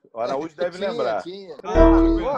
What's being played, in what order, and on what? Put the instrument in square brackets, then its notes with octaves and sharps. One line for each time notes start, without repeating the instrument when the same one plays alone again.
[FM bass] D#1 [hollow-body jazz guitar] E4 A#4 E5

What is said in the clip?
O Araújo deve Tinha, lembrar. tinha. Não, Não, tinha. tinha.